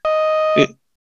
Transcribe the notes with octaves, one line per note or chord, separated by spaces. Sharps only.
D#5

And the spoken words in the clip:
ਇਹ